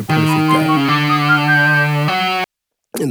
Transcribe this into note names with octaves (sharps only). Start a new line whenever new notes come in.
D#3 G5
B5
C6
C#6
C#3
D3 D6
D#6
F6
G6
F#3